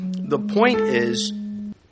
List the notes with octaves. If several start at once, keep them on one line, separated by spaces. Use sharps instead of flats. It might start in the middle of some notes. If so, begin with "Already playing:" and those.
Already playing: F#3
A3
G#3
A4